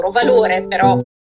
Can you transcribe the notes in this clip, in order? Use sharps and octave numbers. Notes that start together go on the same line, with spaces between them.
G3 A4
G3
B2 B4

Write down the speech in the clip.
loro valore, però